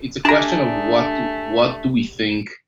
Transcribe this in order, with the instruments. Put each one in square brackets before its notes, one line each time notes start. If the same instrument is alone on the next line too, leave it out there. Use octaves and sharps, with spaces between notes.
[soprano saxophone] A3 [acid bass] D4 [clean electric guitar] G4 G#4 [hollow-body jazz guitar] A5 A#5